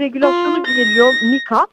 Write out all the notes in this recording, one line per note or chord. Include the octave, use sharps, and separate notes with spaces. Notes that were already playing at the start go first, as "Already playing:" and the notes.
F4
A#6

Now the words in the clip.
regülasyonu geliyor MiCA.